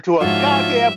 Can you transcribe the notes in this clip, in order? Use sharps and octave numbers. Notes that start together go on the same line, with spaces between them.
G#2 F3 D4 F4 F#4 C#5 E5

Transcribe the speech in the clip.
to a goddamn